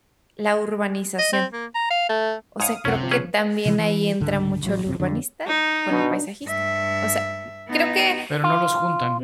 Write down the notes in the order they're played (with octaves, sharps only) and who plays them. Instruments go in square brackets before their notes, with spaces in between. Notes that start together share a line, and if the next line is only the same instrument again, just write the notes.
[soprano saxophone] D#5
C4
A#3
A#5
F5
A3
[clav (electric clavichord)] G#2 C#5 [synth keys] F5 D#6
[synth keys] C#2 F#2 F#5 [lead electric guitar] C3 [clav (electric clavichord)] C#4
[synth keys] G1 F3
[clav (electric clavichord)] C#4 G#4 B4
[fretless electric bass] C3 E3 G#3
E3
C#2 G#2 D3
A1 F#3
G#1 F2 C3
F2 D3
[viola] D#4
[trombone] B2 [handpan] D4
[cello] G2 E5
B3 D#4
[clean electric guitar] F4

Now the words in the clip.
la urbanización. O sea, creo que también ahí entra mucho el urbanista con el paisajista. O sea, creo que... Pero no los juntan.